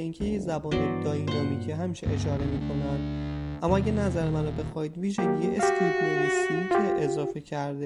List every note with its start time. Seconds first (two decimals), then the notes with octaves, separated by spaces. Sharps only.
0.20 F#1 D2
0.71 G2 E3 F#3 B3 C5 D5
1.27 A#2 C5 F#5
2.06 D2 G2 B3
2.39 G#1 D#2 C3 D4
2.56 D2 D4
3.68 E2 C3
4.20 D#1 D#2
5.18 F#3 A#3 G4
5.59 F#4 G4 F5
6.71 F4 G4